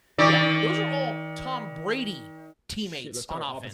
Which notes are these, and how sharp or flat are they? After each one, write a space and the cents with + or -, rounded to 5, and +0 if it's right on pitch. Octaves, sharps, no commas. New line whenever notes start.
D#3 +35 D5 +0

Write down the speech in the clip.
Yeah, those are all Tom Brady teammates let's on offense.